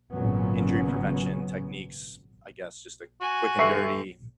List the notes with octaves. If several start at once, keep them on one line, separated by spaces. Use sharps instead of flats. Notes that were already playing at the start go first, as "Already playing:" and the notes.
G#1 A#2 C#3 F#3 B3 C#4
F#4 G#5
G2 D3 E5 C#6 C7